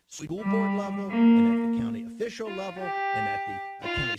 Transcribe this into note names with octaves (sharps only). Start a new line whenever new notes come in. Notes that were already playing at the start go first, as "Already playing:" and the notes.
G3
A#3
F4
G4
F4